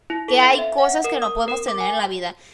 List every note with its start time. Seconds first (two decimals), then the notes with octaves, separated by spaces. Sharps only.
0.10 E4
0.28 A4
0.43 F5
0.58 E5
0.78 F#5
1.04 A#4
1.22 D#6
1.48 A#4
1.68 D6
1.81 G#5